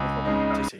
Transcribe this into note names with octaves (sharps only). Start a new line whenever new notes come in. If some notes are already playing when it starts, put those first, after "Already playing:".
Already playing: C#2
C#3 G#3 D#4